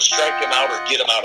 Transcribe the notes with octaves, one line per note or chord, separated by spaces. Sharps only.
F4 D#5 F#5 G5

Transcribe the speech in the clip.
strike him out or get him out